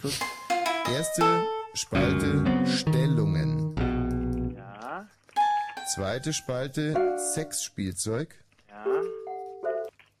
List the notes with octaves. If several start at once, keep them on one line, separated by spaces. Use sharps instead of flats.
C6
F4
E4
D#5
A4
G1 C#2 F#2
C#3 F#3 B3 C4
D#3
A#1 B2
G#5 A5
G5
D4 F#4 F5
G4 A4
F#5
F#4 A4 C5 E5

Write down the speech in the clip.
Fluss. Erste Spalte Stellungen. Ja, Zweite Spalte Sexspielzeug. ja.